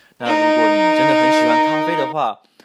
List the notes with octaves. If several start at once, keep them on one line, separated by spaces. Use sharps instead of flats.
D#4 A#4